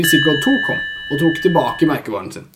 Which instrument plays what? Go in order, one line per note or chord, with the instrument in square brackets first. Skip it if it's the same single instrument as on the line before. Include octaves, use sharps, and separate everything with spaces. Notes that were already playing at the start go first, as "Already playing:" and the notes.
[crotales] G#6 A6 F#7